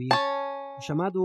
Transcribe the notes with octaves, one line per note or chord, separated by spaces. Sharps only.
C#4 A5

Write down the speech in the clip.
e o chamado